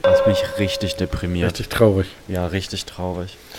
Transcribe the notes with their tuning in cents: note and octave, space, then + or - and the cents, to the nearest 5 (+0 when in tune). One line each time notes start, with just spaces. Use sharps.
C#5 -15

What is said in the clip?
Also bin ich richtig deprimiert. Richtig traurig. Ja, richtig traurig.